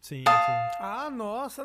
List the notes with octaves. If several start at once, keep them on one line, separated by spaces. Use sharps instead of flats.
F5 A5 D#6